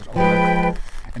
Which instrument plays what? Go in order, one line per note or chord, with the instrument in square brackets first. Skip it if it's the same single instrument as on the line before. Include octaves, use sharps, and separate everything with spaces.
[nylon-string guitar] F3 G#3 [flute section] B4 G5